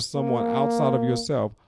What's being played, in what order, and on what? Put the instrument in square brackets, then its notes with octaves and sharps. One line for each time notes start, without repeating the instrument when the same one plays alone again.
[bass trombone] A#3